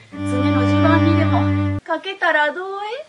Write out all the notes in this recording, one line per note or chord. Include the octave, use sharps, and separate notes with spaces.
G2 D4